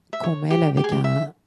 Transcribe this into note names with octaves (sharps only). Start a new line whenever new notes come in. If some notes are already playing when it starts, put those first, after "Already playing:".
E5
C#5
G4
G4
G#4
G4
E5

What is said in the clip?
qu'on mêle avec un,